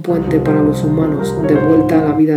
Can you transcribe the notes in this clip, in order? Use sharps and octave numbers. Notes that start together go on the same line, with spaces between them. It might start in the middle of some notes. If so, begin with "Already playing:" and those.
C2
C3 F3
C2 C5
C3 F3
C2
C3 F3
C2 A#4
C3 F3
C#5
G#2 C5
F3
G#2